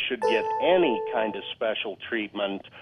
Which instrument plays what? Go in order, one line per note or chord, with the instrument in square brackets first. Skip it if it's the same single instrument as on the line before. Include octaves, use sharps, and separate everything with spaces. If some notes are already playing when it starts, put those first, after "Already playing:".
[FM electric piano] A4 B4 A5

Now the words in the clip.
should get any kind of special treatment,